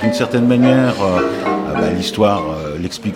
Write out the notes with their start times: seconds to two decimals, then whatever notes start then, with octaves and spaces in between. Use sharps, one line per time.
0.02 B3 D5
0.62 E4 C5 C#5 D#5 F5
1.15 C#4 E4 F4 G#4 A#4
1.45 G3 A3 D#4 G4 A#4 F#5
1.74 G3 A#3 E4 G#4 A4 D#5
2.37 D#4 C6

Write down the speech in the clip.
d'une certaine manière, euh, bah, l'histoire l'explique